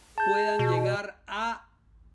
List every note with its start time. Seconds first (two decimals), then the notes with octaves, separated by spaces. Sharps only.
0.18 G#4 A5 G6
0.59 B2